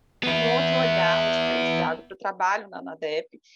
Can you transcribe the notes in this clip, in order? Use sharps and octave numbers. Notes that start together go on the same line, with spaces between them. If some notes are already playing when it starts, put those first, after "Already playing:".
B3 E4